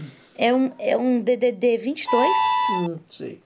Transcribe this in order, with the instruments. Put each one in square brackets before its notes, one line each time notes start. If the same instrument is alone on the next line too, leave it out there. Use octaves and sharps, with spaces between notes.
[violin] A5 [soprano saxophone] B5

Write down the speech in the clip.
é um, é um DDD 22, Hum, sei.